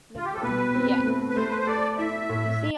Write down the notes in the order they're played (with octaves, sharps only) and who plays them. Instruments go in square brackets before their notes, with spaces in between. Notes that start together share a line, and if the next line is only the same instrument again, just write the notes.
[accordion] F4
G4
A4
[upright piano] B2 [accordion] B4
[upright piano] C4
A3
[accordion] B4
[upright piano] A3 [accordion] C5
[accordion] B4
C5
[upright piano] A4 [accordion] D5
[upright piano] E4 [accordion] E5
[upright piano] A2